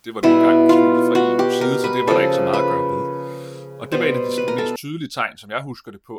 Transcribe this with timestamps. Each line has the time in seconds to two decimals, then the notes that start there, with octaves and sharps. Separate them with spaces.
0.23 B2 G3 B3 E4
0.69 F4
1.15 F#4
1.39 G4
1.61 A#4
1.84 B4
2.07 C#3 F3 A#3 A4
2.53 B4
3.92 B2 G3 B3 C5
4.38 B4
4.48 A#4
4.58 A4